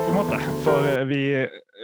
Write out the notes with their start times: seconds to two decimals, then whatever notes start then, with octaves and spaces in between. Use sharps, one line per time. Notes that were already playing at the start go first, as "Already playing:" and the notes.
Already playing: E3 A4 C5
0.09 E2
0.28 D2
0.47 D2
0.67 E3 G4 A#4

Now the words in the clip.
på en måte? For eh, vi,